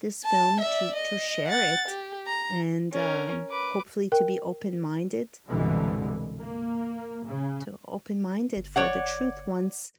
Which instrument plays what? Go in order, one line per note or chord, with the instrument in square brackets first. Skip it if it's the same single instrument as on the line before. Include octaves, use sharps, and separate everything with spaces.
[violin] A5
D5 E5
D#5
F#5 A6
G4
A#5
[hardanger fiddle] C#4 A#4
B4 D6
[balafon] A#4 G5
[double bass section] C2 G2 B2 D3 E3 G#3
A#3
C#3
[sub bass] G1
[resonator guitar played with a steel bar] C#5 D5 F#5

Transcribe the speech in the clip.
this film to to share it and um, hopefully to be open-minded. To open-minded for the truth once